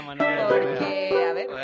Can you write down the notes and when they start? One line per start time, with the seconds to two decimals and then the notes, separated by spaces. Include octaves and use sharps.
0.20 D4 E5
0.50 G4 B4
0.80 D4
1.11 G4 B4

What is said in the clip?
manera de verlo. Porque, a ver, Bueno,